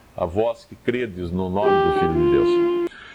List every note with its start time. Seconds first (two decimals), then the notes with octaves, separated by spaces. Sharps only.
1.64 G4
2.12 F4